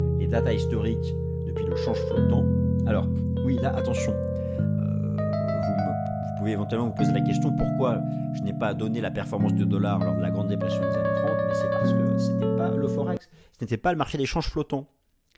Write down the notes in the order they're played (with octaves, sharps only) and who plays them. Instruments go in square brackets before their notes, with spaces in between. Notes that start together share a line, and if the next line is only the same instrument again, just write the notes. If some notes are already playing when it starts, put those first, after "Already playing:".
Already playing: [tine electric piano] E2 C3 E3 G#4
A#4
A4
B4
C5
A#4
F2 C3 F3 G#3 B3 B4
B4
C5
C5
D5
G#2 D#3 G#3
D#5
E5
E5
F5
F#5
C3 D#3 G3 A#3 D4 F5
E5
A2 F3 G#3 C#4
D#5
C#5
D5
C#5
D5
C#5
D5
C#5
D5
C#5
D5
C#5
A#2 F#3 A3 C4
A4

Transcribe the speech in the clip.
les datas historiques depuis le change flottant. Alors, oui, là, attention, euh, vous, pouvez éventuellement vous poser la question pourquoi je n'ai pas donné la performance du dollar lors de la Grande Dépression des années 30, mais c'est parce que ce n'était pas le Forex, ce n'était pas le marché d'échange flottant.